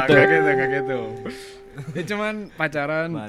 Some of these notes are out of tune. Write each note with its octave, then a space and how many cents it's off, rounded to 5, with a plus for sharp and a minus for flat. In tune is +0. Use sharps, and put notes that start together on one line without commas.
G4 +5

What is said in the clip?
tuh? Enggak gitu, enggak gitu. Ya cuman pacaran, Mantap.